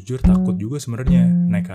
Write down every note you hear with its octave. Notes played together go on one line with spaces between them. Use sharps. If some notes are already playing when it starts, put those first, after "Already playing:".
F#3
F3